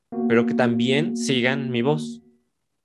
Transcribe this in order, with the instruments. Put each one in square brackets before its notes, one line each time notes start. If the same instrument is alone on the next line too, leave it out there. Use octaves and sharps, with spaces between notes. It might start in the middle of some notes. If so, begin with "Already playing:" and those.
[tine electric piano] A#3 B3 F#4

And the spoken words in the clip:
pero que también sigan mi voz.